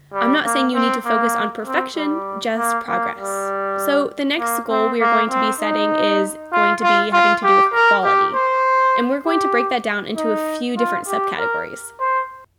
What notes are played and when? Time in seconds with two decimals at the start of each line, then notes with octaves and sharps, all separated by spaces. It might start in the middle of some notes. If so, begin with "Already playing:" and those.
0.13 G3
0.44 A#3
0.74 C4
1.05 A#3
1.65 C4
1.96 G3
2.57 A#3
2.87 A#3
3.18 G3
4.39 A#3
4.70 C4
5.00 A#3
5.30 C4
5.61 D#4
6.52 F4
6.82 F4
7.12 F4
7.43 G4
7.73 A#4
8.04 G4
8.35 C5
9.26 G4
10.16 D#4
10.77 F4
11.08 G4
11.38 A#4
11.99 C5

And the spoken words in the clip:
I'm not saying you need to focus on perfection, just progress. So, the next goal we are going to be setting is going to be having to do with quality. And we're going to break that down into a few different subcategories.